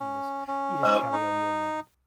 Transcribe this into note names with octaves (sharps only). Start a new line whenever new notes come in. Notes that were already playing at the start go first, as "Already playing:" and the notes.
Already playing: C#4
C#4
D#4